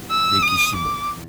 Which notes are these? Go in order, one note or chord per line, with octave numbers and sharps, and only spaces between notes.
E6
D#6
D6